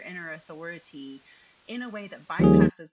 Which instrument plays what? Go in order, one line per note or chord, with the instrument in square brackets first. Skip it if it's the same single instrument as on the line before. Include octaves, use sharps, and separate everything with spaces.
[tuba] D#2 [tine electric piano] F3 G3 G#4